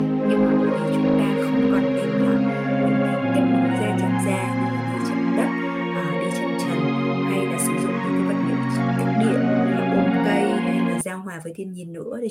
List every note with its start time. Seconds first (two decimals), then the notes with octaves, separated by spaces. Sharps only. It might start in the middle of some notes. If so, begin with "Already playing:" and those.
Already playing: D#3 G#3 C4
0.18 G#4 C5
0.61 A#4 C#5
1.47 C#3 G#3 C4
1.90 A#4 C#5
2.32 C#5 F5
3.18 A#2 F#3 C4 F5 G#5
3.61 F#5 A#5
4.04 G#5 C6
4.89 F3 A#3 C#4 G#5 C6
5.32 A#5 C#6
5.75 A#5 C#6
6.61 C#3 F#3 A#3 C#4 C6 D#6
7.89 A#5 C#6
8.32 C3 F#3 A#3 C#4
8.75 F5 G#5
9.17 D#5 F#5
9.60 F5 G#5
10.03 F3 A#3 C#4 F#5 A#5
10.46 G#5 C6